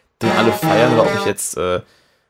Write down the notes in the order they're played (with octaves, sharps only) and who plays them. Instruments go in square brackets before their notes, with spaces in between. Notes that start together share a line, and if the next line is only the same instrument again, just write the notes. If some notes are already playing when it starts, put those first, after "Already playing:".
[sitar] A2 F#3 G#3
A2 D#3
G3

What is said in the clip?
den alle feiern oder ob ich jetzt, äh,